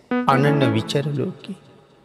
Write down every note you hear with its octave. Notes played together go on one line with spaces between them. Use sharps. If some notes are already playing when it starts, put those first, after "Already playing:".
B3
E3 A3 B3 E4
C#4
C#4